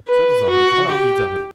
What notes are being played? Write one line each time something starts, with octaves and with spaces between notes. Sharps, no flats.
B4
F#4
G4